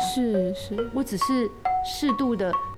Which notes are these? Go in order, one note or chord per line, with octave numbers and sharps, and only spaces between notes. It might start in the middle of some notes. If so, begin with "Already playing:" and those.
Already playing: F#5
C#5
A#4
C#6
F#5
C#6
C#6